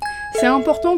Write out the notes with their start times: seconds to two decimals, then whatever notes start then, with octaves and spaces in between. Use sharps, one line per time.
0.02 G#5 G#6
0.35 A4 E5